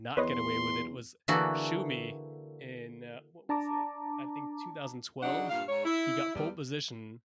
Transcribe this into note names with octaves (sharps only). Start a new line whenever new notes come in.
E2 B4 C#5 D#5 C6
D3 E3 A#3 F#4 G#4 A4
D4 A5 A#5 D6
C#3 F#3 D4 D#4 F#5
G2 A#2 F5
G#2 C#5
E4
E2 G3